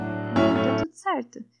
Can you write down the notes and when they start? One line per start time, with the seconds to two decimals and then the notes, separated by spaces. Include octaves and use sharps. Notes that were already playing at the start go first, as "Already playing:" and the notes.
Already playing: A2 F#3 D4 F#4
0.36 A2 F#3 C#4 E4
0.56 A3 C#4